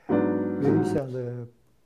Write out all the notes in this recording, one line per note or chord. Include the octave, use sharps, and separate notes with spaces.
G#2 F#3 B3 D4
A1 G#2 F#3